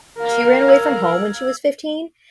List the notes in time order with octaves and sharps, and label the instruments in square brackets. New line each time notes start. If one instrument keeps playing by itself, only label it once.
[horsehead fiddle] A#4 F5
[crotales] E6 G#6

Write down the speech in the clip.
She ran away from home when she was 15,